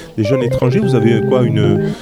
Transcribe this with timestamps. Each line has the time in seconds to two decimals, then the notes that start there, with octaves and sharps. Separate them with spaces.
0.25 D5
0.33 C5
0.41 C3 A#4
0.51 C5
0.62 C3 A#4
0.72 G4
0.82 C3 G4
1.02 G#3
1.23 C3
1.44 D#3
1.64 G#3 F4
1.76 G4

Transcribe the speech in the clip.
des jeunes étrangers. Vous avez quoi une,